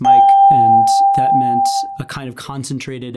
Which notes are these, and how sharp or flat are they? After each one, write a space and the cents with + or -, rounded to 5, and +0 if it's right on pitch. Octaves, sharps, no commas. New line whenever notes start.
G5 +15